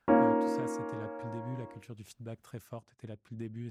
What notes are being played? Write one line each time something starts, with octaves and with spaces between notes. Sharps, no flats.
A#3 C#4 D#4 F4